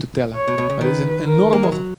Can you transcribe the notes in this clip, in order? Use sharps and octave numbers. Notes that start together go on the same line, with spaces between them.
C#5
B2
B2
C#3
D#3 B4
A#4
A#3
G#3
F#3